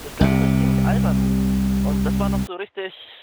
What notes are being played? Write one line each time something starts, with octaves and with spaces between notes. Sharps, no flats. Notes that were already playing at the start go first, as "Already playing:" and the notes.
C2 C3